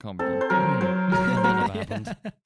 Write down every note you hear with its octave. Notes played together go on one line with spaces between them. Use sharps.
C4 A4
C5
F#3 A#4
F#3 C5
F#3 A#4
C5
F#4 A#4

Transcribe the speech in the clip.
can't be done. and that never happened.